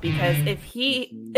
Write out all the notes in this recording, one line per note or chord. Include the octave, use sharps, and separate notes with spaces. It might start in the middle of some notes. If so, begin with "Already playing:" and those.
D#3
C#3
D3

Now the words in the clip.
Because if he, Mhm.